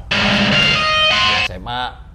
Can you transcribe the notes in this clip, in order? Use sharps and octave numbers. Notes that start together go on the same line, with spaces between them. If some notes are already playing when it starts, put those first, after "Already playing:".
C2 G#2
D2 F5
D#5
C5 F#5